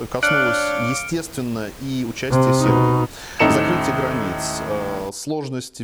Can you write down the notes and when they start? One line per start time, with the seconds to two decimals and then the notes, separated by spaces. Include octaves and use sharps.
0.23 D4 C#5 F5 D6 F6 F#6 C#7 D7
2.30 C3
2.60 B2 D#4
3.39 D#1 A2 D#4 A4 C#7 E7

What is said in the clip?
коснулось, естественно, и участия сербов. Закрытие границ, сложности